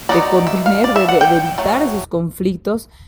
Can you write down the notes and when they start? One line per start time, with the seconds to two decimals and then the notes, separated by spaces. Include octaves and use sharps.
0.09 F#3 B3 D#4 D5
0.47 E5
0.66 F5
0.84 D5
0.96 E5
1.08 F#5
1.21 G5
1.58 F#3 A3